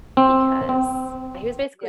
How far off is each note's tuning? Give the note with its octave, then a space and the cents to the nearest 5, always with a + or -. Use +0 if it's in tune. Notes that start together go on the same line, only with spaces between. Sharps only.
C4 +10
C4 -20